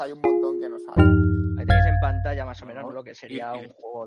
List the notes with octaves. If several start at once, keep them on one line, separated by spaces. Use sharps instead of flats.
F4 G#4
E2 G2 F3 D#4 G4 F6
A1 F#2 F5 G#6 A6